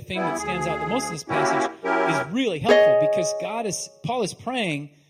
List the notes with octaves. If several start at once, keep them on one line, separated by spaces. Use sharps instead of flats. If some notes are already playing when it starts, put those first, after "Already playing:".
E3 G3 B3 E4
D2 G#4
A#3 C#4 E4 F#4 G4
F#3 C#4 E4 G4 A#4
G#4 C#5 D#5